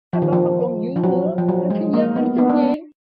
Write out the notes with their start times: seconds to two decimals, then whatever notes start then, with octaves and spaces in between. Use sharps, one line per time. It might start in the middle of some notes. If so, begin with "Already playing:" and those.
0.13 F3
0.22 D#3
0.33 F3
0.96 F3
1.04 F#3
1.38 F3
1.49 F#3
1.70 G#3
1.93 A#3
2.16 B3
2.38 B3
2.50 D4